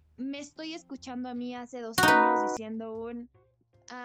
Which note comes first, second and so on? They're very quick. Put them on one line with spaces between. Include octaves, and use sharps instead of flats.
F#4 D#4 B4